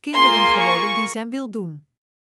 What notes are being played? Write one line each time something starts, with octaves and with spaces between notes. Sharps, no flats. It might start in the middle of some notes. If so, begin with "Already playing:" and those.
A#3 F4 G#4 C6
C#6